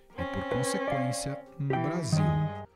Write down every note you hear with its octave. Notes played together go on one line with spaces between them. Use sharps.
C4 C#4
B4
D5 F5
E3 G4 G5
G2 D#3 G#3 D#5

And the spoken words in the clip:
e, por consequência, no Brasil.